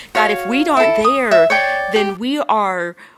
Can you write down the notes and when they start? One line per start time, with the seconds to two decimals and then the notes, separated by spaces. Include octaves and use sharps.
0.15 F#4 C#5 F5
0.77 E4 A4
1.04 D#6
1.31 E5
1.50 C#5 D5 G5
1.96 G4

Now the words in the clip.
God if we aren't there then we are